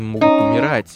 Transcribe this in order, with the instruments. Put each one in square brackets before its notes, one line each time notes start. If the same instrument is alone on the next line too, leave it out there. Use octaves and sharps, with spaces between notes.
[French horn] C#4 [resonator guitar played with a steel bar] D#4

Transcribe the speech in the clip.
могут умирать.